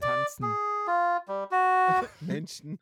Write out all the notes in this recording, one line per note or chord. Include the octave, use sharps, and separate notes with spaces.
D5
G#4
F4
G3
F#4